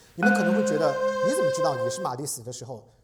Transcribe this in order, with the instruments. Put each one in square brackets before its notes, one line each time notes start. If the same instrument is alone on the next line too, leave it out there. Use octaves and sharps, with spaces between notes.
[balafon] G#3 [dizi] C5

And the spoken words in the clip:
你们可能会觉得，你怎么知道以实玛利死的时候